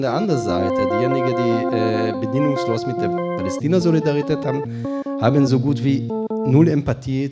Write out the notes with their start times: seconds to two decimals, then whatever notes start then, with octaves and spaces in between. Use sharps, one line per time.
0.07 F4
0.28 F4
0.48 C4
0.70 C5
0.90 F4
1.11 C5
1.32 F4
1.53 C4
1.73 F4
1.94 C4
2.14 C4
2.35 C5
2.56 F4
2.77 F4
2.97 F3
3.18 C5
3.39 C#4
3.60 A#2
3.81 A3
4.02 A4
4.23 C#4
4.44 A4
4.64 A#2
4.85 C#4
5.06 C#4
5.27 C#4
5.47 A#2
5.68 A#2
5.88 A#2
6.10 A3
6.30 A3
6.51 A#2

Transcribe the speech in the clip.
der anderen Seite. Diejenigen, die äh, bedingungslos mit der Palästina-Solidarität haben, haben so gut wie null Empathie